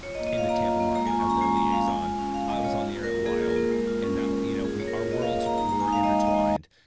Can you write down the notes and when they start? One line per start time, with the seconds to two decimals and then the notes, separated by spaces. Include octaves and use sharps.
0.03 F4 C#5
0.15 D#5
0.19 A#3
0.27 D#5
0.34 F4 F5
0.49 A#3 A#5
0.65 F4
0.80 A#3
0.95 G#3 A#5
1.07 G#5
1.10 F4
1.19 C#6
1.27 C#4 A#5
1.41 G#3 G#5
1.56 G#3 A#5
1.72 F4 F5
1.88 G#3 G#5
2.03 F4
2.19 C#4
2.33 G#3 F5
2.44 F5
2.49 G#3 D#5
2.64 F4 C#5
2.80 F4
2.95 A#3
3.03 A#4
3.11 F4
3.26 A#3 G#4
3.41 F4
3.49 A#4
3.56 A#3
3.72 G#3
3.87 F4
4.03 C#4
4.19 G#3
4.34 G#3
4.49 F4
4.65 F4 G#4
4.80 A#3 C#5
4.88 A#4
4.96 F4
5.11 A#3 D#5
5.22 F5
5.27 F4
5.42 A#3 A#5
5.57 D#4 A#5
5.69 A#5
5.72 G#3
5.80 G#5
5.88 D#4 F5
6.03 G#3 D#5
6.19 D#4
6.27 D#5
6.34 G#3